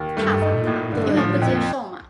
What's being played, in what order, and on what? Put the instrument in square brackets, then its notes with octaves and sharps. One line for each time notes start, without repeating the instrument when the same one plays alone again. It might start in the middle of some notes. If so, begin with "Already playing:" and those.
Already playing: [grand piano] D#2
[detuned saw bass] G2 [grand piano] A3
[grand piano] D#4
[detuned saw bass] A#2
[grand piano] A2
[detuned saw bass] G2 [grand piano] D3
[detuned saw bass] A2 [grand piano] F3
[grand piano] F2 [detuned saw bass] A#2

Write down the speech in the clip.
挞伐他，对因为他不接受嘛。